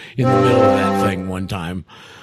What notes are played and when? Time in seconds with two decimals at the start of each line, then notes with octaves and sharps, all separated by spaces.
0.22 G2 C4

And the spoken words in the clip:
in the middle of that thing one time